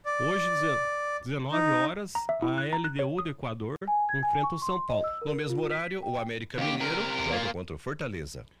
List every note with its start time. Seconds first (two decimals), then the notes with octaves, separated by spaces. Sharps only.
0.06 D5
1.51 D#4
2.15 A#5
2.29 E5
2.42 E4
2.58 F#6
2.73 A#5
2.84 F#6
2.99 C#5
3.19 D#6
3.88 G#5
4.09 G#6
4.23 G#5
4.43 C#6
4.62 C6
4.89 D#5
5.04 E6
5.22 A#4
5.49 F4
5.71 B6
6.03 G5
6.58 D#2 G4
6.80 C3 A#4
7.32 A#3 F4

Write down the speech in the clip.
Hoje, 19 horas, a LDU do Equador enfrenta o São Paulo. No mesmo horário, o América Mineiro joga contra o Fortaleza.